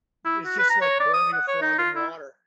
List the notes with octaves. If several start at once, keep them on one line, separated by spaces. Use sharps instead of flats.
E4
F#4
B4
A#5
C#5
D5
D#6
F#5
C#5
D#4
F4
E4